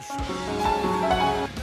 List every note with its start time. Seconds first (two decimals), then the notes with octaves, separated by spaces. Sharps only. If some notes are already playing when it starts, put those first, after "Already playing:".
Already playing: G#5
0.10 C#4
0.29 F#3
0.48 G#2
0.59 G#5
0.65 G#2 A5
0.84 F#3
1.02 C#4 E5
1.11 F#5
1.20 C#3 G#5